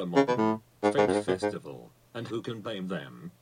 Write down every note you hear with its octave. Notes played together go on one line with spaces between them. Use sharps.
C#3
B2
A2
G#2
G#2
F#2
G#2
F#2
G#2